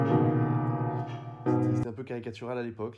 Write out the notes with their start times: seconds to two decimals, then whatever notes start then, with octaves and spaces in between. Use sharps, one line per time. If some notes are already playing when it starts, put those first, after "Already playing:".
Already playing: A#2 C#3
0.10 B2 D#3
1.46 G#2 B2